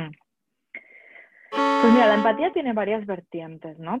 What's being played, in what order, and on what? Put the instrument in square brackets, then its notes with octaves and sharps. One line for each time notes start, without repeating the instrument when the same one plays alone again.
[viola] C#4 A4